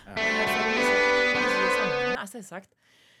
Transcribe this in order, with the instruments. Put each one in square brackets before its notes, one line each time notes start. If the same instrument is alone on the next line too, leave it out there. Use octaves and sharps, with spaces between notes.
[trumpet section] G3 B3 D4 F#4 C5 [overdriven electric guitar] A3
[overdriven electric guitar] A3
[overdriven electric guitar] B3 [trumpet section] D4 G4 B4
[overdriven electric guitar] B3 [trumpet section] D4 A4 C5